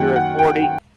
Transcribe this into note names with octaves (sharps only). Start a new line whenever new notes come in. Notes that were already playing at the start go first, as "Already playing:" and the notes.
Already playing: F#2 D#3 F#3 A#3 F#5 G5
F#5
G5
G5